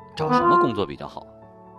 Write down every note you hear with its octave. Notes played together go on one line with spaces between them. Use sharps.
D#3
B3
F4